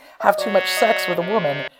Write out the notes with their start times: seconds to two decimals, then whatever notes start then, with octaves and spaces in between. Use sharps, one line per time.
0.20 E5
0.30 D#5
0.38 F#3 D5
0.77 D#5
1.16 C3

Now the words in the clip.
have too much sex with a woman,